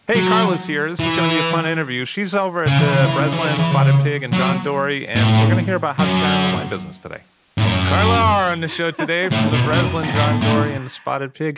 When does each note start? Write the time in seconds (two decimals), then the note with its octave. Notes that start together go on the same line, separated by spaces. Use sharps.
0.16 F#3
0.99 E3
2.66 C#3
2.79 E3
2.93 C#3
3.05 E3
3.19 C#3
3.32 E3
3.45 C#3
3.59 E3
3.71 C#3
4.33 F#3
5.15 A2
5.99 F#2
7.58 A2
7.65 F#2
9.32 A2
9.53 B2
9.73 F#2
10.15 A2
10.42 A2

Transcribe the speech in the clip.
Hey, Carla's here. This is going to be a fun interview. She's over at the Breslin, Spotted Pig, and John Dory, and we're going to hear about how she got into the wine business today. Carla are on the show today from the Breslin, John Dory, and the Spotted Pig.